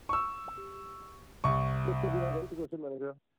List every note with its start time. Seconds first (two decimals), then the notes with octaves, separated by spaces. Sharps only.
0.09 C#6 E6
1.44 C2 C#6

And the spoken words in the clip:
Det skal vi have igen, det kunne simpelthen ikke høre.